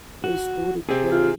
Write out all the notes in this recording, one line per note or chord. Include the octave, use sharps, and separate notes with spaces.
F#4
C3 C4 G#4
F4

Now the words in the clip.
я историк, я